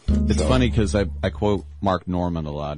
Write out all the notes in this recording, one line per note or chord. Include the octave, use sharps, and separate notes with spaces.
D2 G#3 A#3